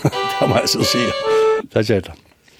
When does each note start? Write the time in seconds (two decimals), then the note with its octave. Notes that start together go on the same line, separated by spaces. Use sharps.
0.11 G4 B4
0.79 C#5 D5
1.25 A4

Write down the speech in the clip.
det må jeg så si. Det er det.